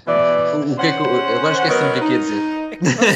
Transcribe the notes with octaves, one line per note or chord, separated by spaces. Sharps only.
B2 E3 D5
C#4 C5 F#5
F#3 B3 C#4 A#4 B4 D#5
D#4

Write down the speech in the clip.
o, o que é que eu, agora esqueci-me o que é que ia dizer.